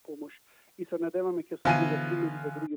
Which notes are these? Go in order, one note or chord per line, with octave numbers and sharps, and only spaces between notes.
B2 D3 E3 F3 E4 F5 G#5 D#7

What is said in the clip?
помош и се надеваме ќе служи за пример и за други